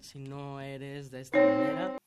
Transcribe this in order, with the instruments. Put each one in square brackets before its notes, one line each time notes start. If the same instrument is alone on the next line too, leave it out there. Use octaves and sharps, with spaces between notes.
[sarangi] C4 [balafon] D#4 C#5